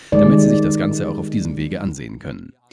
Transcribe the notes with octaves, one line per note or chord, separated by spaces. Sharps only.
D#3 G3 G#3 D#4 G4 D5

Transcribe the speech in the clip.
damit Sie sich das Ganze auch auf diesem Wege ansehen können.